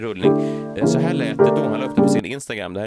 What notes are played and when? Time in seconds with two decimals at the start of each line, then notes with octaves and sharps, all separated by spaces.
0.22 D3 A3 E4 G4
0.81 C#3 E3 A#3 C#4
1.39 D3 A3 D4 G4 A#4
1.98 C#3 G3 A#3 D4